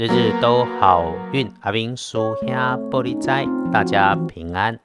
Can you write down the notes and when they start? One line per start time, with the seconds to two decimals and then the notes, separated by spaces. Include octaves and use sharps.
0.08 F#3 A#3 B3
2.16 C#5
2.42 A3
2.70 C4
2.96 C#4
3.08 D#4
3.24 F4
3.46 C4
3.65 F3
3.79 F#4
4.12 E3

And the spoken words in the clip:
日日都好运，阿明叔兄玻璃斋，大家平安。